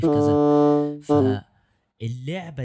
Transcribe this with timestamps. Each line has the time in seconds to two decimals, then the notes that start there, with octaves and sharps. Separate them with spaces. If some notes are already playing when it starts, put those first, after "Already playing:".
0.03 E3
0.08 D3
1.09 D3
1.21 C3